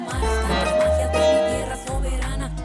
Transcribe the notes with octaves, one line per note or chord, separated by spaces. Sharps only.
A3 A4
A2 F3 G3
D#5
E4 A#4 D#5